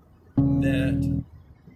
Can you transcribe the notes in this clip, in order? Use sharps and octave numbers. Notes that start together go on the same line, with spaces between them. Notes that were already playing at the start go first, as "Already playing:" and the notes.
E1 C#3 C#4